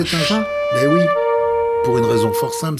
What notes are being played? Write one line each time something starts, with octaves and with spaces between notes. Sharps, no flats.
D5
A#4